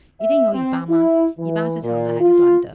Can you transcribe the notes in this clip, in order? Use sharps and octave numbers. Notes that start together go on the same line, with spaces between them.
E5
C4
E4
E3
A#2
F4